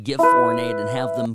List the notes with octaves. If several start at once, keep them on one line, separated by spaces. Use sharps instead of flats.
E4 B4